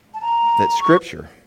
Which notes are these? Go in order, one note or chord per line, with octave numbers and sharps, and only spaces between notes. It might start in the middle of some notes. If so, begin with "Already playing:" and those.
A5
A#5
C#6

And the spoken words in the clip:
that Scripture